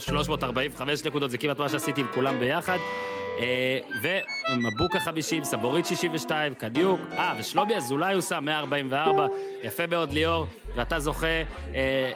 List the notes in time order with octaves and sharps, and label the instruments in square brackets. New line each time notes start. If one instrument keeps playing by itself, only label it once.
[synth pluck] G#1 C3 F3 C5 E6
[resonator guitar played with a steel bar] A#2 D#4
C#4 E4 A#4 B4
B2 F#3 A3 A#3
C#4 A#4 B4
A#3 B3 C#4 D#4 A#4 C5
[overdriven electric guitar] B4 D5
[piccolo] G6
D7
E7
C#7
E5
B6
E6
A5
[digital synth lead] C#4 [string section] E4 F4
[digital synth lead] B3
[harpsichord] F#2 C3 [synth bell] E3 D#4 A5 [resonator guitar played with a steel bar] F3 A3
[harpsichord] F#2 [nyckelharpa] F#5
[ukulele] G#5
G4
[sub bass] F2
F#1
D2